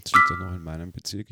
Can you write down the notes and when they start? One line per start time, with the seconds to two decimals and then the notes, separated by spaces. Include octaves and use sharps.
0.14 D6 E6 F6 B6